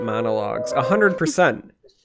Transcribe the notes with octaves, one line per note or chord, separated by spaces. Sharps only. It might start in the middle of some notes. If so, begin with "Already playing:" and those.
Already playing: B4
D#5
D5
C5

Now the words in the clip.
monologues. A hundred percent.